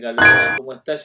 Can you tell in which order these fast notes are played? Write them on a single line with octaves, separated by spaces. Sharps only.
F#6 G#6 D7